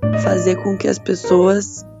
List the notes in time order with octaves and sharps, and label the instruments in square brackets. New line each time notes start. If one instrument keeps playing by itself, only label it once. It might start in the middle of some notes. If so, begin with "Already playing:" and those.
[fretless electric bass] A2 A3 D4 [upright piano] D5
[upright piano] D#5
D5
A#4
C5